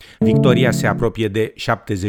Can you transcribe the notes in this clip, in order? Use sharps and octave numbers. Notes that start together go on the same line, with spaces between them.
A3
C#3
F3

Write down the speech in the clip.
Victoria se apropie de